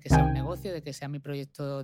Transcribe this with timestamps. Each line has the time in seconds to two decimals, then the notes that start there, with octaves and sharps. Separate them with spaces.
0.10 C2 C3 D#3 G5 G#5